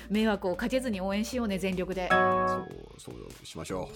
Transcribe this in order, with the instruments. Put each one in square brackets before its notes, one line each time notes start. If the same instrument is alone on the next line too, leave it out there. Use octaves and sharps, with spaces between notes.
[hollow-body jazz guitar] G#2 D#5 F#5 [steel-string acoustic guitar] F#3 B3 [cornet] C#5 [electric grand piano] E6 G#6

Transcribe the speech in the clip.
迷惑をかけずに応援しようね全力で、そうそうしましょう。